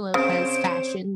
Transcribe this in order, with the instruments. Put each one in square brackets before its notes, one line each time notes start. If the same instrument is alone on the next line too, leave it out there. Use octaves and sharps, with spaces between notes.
[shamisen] C#3 [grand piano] C4 [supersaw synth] C5 C#5 E7 [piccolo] D7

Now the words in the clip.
Lopez fashion,